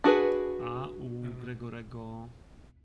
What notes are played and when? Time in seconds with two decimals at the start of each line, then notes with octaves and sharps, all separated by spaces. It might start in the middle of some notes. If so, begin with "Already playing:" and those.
0.04 D4 F#4 G#4 B4